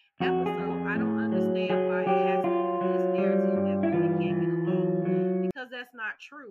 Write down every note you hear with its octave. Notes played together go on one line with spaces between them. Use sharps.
F2 F#4
G#4
F2
G#4
A2
F#3
F#3 G#4
F#3 G4
F#3 F4
F#3
G3
G2
E4
E3 F4
E3
F#3
F#3